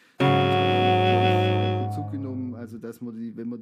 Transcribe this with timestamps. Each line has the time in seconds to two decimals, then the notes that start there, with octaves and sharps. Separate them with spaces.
0.20 G#2 C#3 F#3 F#5